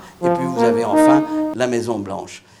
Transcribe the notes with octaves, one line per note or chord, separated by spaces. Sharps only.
F3
A#3
D#4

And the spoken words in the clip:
Et puis vous avez enfin la Maison Blanche.